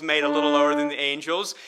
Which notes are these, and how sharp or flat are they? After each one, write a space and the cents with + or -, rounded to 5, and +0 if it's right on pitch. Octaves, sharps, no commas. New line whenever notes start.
D4 +0